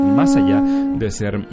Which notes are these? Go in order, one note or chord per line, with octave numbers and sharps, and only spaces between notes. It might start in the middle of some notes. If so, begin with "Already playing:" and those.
Already playing: C#4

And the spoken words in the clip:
más allá de ser